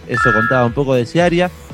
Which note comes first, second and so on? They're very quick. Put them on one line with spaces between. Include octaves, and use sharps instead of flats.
A6 E6 F6 G#6